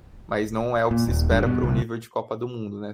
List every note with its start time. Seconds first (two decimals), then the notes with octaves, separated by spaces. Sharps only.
0.91 A#2
1.07 D#1
1.31 G2
1.46 B2
1.64 C2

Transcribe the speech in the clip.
mas não é o que se espera para o nível de Copa do Mundo, né?